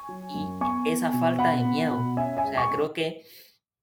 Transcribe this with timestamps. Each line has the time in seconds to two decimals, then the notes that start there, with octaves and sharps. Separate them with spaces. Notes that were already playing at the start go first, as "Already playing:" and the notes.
Already playing: G#5 C#6
0.09 F#3
0.34 F#2
0.61 B3 G#5 C#6
0.86 B3
1.13 B2
1.39 B2 F#5 B5
1.65 B3
1.91 B2
2.17 C#4 E5 G#5
2.37 E5 G#5
2.44 G#3
2.56 G#5 C#6
2.70 C#4